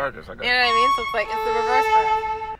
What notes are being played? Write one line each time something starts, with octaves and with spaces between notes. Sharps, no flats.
C#6
A4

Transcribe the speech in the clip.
of the darkest. You know what I mean? So it's like it's the reverse for us.